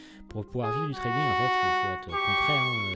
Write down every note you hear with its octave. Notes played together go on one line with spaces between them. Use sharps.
G#4
F#4
G4 C#6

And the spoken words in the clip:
Pour pouvoir vivre du trading, en fait, il faut, être concret. Hein.